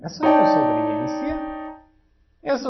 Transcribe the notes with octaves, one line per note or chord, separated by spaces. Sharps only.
D#4 C#5 D5 G5 A5